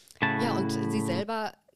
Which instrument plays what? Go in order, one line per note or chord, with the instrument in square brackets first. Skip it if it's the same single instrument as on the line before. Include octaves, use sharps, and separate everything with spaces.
[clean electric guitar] A2 C#3 E4 F#4 A5